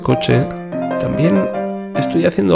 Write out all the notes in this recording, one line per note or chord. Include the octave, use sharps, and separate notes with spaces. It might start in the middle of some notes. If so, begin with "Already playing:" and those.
Already playing: F3
D#5 G5
F3 D5 F5
C3 D#5
F5
C5 D#5
G3 D#5
D5
C5 D#5
G3 D5 F5
C3 D5 F5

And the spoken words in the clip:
coche, también estoy haciendo